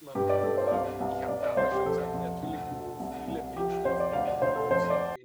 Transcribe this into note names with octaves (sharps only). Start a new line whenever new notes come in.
G2 G4
D5
G2 A4
C5
D5
C2 F5
C2
C2 D5
D5
C2 C5
G4
F2 A4
F2
D2
D2
C2
C2
F3 G4
F2 C5
D5
D2 F5
D5
D2 C5
A4
F2 C5
D5